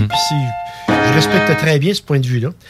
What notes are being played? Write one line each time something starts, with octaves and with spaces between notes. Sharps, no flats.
F5 A5
C#2 G#2 G#3 D#4
D#4